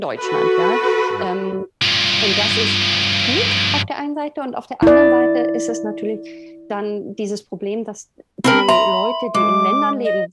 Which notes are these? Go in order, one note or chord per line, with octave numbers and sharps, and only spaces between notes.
F#4 A4 B4
G2 F3
E4 D5
C4 D4 A#4 B5
E5 A#5 C6
G#3 D6
D#5